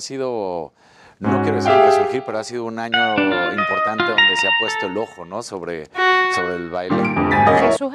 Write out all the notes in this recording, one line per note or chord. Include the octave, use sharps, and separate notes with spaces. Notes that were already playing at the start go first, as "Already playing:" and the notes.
G#2 C#4 F#4
G4 G#4 E5 F5 G5
F#5
D4
F4
D#5
F4
A#5
A#5
A4
F#4
A#2 D#3 G3 A#3
D7
F1 F2 D3
G#1 G#5 A6 B6
E1 A#3 C#4 D#5
E4 A#4 C#5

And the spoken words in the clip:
sido no quiero decir un resurgir, pero ha sido un año importante donde se ha puesto el ojo, ¿no? Sobre, sobre el baile. Jesús